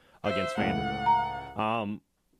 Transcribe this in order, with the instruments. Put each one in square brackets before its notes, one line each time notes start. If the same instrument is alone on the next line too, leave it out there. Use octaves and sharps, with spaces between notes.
[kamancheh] C5 E5
[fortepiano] C#2 A2 [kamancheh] F#5
[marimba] A#5